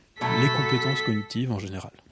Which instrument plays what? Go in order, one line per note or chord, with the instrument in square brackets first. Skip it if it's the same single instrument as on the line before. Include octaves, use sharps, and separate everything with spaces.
[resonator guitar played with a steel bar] B2 F#3 A3 [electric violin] A4 B6